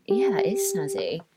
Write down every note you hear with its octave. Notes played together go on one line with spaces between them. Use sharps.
G4